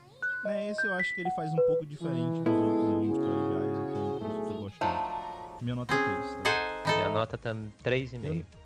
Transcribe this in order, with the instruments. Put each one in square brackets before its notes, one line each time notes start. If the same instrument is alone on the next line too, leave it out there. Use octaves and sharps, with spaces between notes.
[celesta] F#6
D#5
G6
B6
F#5
B4
[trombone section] E3
[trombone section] A#1 G#3 A4 [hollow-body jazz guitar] B3 E4
[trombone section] C#3 F#4 G#4
B1 A3 G#4
[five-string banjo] F3 F#3 A3 D4 D#4
[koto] C4 C#4 G#4
D#4 A4 C5 F#5 G#5
E3 D#4 A4